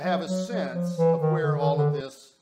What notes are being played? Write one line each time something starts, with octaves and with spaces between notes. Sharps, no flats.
F#3
F#3
F#3
F3
E3
D#3
D3
D#3
D3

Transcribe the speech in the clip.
have a sense of where all of this